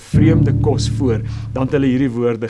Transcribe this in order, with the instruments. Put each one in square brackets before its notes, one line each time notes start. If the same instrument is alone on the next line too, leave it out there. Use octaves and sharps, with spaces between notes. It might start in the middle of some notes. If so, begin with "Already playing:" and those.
[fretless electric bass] D1 C#2 A2 D3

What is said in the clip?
vreemde kos voor, dan het hulle hierdie woorde